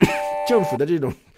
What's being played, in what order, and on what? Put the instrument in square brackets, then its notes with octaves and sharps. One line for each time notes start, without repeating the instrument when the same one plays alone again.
[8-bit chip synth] D5 G5 A5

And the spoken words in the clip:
政府的这种